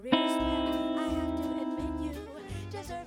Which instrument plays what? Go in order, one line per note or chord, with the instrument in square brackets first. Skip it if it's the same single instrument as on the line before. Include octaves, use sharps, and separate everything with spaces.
[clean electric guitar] C4 D#4 E4